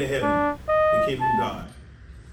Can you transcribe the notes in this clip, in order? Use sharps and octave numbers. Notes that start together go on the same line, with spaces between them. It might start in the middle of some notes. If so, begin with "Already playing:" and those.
D4
D#5
A5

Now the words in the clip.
it heaven, the kingdom of God.